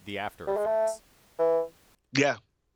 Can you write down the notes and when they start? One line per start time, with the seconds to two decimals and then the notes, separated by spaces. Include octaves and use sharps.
0.47 G3
0.57 G#3
0.66 A3
1.39 E3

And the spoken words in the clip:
the after effects. Yeah,